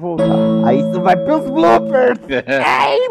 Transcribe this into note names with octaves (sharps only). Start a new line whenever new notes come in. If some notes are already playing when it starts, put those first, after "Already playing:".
E3 A3 E4 C#5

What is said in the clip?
voltar. Aí isso vai pros bloopers. Ai,